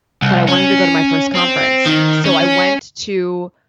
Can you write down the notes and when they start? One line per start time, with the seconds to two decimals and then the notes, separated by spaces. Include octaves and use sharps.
0.22 C2
0.48 C#4
1.35 C4
1.86 D#3
2.25 C#4